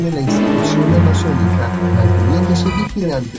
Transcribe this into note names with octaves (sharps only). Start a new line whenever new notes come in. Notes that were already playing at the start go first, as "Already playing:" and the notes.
D#3 G#3 A3 C#4 D4 E4
F#2 F3
C#2 B5 D#6 D7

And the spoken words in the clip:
de la institución amazónica, manteniéndose vigilante